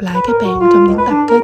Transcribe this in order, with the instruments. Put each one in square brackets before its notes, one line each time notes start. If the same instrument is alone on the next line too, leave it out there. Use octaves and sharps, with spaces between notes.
[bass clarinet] B4
A#4
F#4
F4
C#2
B4
D4
A#4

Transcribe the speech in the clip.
lại các bạn trong những tập kế